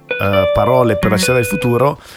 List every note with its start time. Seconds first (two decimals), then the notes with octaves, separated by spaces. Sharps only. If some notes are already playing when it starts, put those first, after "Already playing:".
0.11 B4
0.33 D5
1.03 F#3
1.23 B4